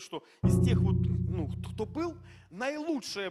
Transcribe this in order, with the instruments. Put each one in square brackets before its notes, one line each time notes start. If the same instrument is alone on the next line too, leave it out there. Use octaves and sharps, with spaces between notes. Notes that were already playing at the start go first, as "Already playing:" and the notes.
[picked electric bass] B1 F#2 F3 F#3